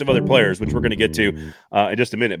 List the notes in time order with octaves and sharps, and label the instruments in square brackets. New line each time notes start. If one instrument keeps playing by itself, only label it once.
[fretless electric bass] D3 F#3 G3
G#1 D2
D#2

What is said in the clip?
of other players, which we're going to get to uh, in just a minute.